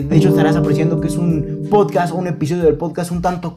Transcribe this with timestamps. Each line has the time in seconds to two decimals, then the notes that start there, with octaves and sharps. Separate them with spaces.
0.11 D3 D#3 G3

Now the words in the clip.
De hecho, estarás apreciando que es un podcast o un episodio del podcast un tanto